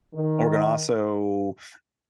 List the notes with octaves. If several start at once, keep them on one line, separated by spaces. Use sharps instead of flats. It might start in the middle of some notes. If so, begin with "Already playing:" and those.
D#3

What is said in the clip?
we're gonna also